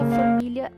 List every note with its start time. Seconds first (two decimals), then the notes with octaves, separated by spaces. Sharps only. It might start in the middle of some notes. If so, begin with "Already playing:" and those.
Already playing: C#3 A#3
0.12 F5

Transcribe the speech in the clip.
à família